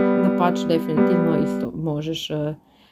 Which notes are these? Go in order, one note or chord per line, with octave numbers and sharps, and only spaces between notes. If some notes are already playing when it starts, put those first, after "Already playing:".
Already playing: G3 B3
G3 B3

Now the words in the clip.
da pač definitivno isto možeš uh,